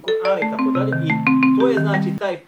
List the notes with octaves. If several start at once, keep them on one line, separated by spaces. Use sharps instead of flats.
A4
D5
A3
C4
C3
D#3
A3
C4
C4
G4
D#3
G3